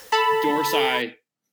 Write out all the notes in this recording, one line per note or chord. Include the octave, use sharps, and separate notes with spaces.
A4 A5 B5